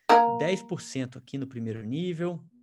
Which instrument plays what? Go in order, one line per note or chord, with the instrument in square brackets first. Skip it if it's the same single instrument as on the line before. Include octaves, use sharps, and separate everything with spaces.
[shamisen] A#3 A#4